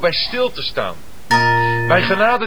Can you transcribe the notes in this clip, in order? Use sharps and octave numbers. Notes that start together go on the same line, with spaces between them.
A#2 A#4 D#5 A6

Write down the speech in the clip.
bij stil te staan. Bij genade